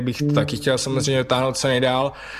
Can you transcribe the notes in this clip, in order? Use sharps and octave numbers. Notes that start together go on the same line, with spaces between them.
D3
D3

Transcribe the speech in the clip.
bych to taky chtěl samozřejmě dotáhnout co nejdál.